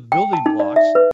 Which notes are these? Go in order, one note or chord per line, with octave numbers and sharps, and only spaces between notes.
G5
A5
D#4
D5
E5
B4